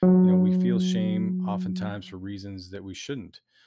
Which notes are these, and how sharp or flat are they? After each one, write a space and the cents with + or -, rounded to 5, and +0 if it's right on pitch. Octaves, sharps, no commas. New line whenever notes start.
F#3 -15